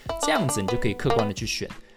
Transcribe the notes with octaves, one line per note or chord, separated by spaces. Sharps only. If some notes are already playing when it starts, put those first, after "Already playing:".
E4
D4
E4
D4
B3
A#3
B3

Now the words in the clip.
这样子你就可以客观的去选